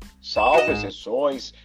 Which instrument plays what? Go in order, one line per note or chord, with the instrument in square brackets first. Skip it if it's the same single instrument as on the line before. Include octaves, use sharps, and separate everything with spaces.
[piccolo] E7
[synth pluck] F#4 D#5
G#2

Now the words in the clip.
salvo exceções.